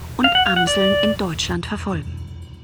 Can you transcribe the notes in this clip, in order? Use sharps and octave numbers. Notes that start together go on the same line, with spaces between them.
F5
F#5
F5
F#5
D5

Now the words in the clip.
und Amseln in Deutschland verfolgen.